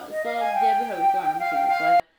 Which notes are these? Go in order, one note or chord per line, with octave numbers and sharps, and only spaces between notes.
D#5
F5
G#5
G5
F5
G5
F5